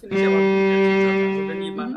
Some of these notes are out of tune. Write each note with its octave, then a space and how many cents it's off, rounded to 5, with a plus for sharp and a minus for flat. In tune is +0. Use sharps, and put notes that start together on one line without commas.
G3 -20